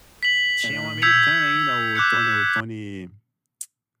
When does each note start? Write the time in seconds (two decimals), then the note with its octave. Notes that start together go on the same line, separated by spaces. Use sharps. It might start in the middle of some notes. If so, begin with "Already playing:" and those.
0.23 B6 F#7
1.02 E6 G6 G#6 B6 C#7 F7
1.95 D6 F#6 G6 C#7